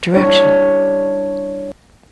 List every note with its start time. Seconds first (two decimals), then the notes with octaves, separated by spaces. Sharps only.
0.14 G3 D4 E4 C#5